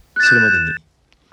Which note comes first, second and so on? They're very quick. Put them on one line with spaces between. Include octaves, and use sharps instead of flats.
F#6 A6 E7 G6